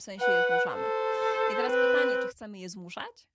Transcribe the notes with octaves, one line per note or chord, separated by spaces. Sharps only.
B4 F#5
A4 C5
C4 B4